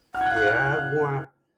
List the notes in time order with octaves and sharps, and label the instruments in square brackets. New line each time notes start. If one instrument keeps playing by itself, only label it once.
[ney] F#5 [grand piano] F6
[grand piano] G#6
F#6
[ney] F5
[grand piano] F#6
F6